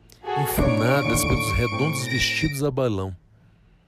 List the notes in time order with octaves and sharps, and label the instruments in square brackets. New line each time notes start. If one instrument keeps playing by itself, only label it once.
[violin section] F#4 G#4 A4
[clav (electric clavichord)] B2 D#4 [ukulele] D4 C#5 [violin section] C#6 D7
[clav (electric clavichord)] D#2 A2 D3
A2 C4
[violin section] A#6 D7